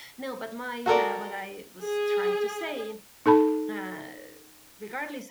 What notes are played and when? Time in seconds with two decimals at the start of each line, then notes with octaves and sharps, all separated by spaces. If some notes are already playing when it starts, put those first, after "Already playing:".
0.86 F#4 A4 A#4 D5
1.82 G#4
3.26 D#4 A4 A5 B5